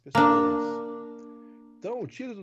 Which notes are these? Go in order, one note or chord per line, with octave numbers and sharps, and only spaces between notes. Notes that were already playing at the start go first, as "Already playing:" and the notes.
A#3 D4